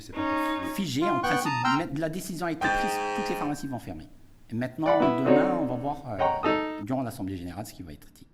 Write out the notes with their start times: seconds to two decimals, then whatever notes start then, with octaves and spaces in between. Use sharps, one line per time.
0.14 C#4 D#4
1.01 F4
1.23 B3 G5 C#6 F#6
1.45 A5 A#5 D#6
1.64 G5 A#5 C6 E6 F6
2.61 G#2 G5 G6 A6
4.86 D5 F#5 B5
5.00 B3 E4
5.25 D3 C4 D4 D#4 F#4 C#5
6.19 C#5 D#5 F#5 G5 A#5 C#6
6.43 D#4 A4 D#6